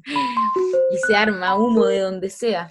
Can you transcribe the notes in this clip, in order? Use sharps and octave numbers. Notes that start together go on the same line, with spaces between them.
B5
C6
F#4
C5
F#6
B5
A#4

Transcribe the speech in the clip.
y se arma humo de donde sea.